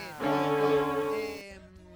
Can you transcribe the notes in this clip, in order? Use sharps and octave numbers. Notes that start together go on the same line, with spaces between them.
D3 C#4